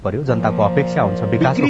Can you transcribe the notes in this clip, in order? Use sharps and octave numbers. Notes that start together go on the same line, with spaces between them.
A#2 F3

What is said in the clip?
पर्यो जनताको अपेक्षा हुन्छ विकासको